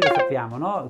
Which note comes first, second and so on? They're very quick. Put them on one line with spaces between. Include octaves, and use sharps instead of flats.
C#5 F5 F4 G5 C5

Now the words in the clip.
lo sappiamo, no?